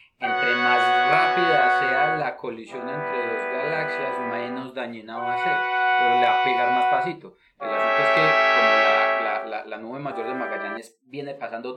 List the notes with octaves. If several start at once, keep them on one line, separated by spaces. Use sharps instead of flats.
B3 F#4 C#5 F#5
G3 B3 E4 B4
F#4 B4 F#5
A3 C#4 G4 C#5 E5
E4 G4 D5 G5